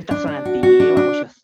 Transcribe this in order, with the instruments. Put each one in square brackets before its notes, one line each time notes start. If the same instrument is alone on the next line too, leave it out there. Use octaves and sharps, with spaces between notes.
[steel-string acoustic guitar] D4
D4
F#4
F#4
D4
D4